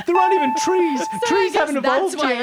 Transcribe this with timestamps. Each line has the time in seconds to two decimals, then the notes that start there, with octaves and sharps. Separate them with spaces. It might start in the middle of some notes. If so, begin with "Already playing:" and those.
0.15 A5